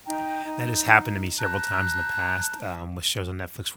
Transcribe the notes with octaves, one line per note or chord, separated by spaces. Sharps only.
D#4 G5 A#5
D#4
A5 A#5 F#6 G6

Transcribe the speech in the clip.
That has happened to me several times in the past um, with shows on Netflix